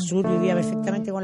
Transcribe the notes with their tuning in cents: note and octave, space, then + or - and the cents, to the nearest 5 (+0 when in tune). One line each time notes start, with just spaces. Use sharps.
D3 +35 A3 +0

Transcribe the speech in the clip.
sur vivía perfectamente con